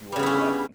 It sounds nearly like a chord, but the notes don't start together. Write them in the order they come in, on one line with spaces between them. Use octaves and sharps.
G3 C#3 B3 E4 C#4